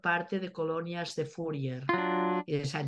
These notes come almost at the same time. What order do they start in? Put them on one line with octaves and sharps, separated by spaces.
F4 F#3 D4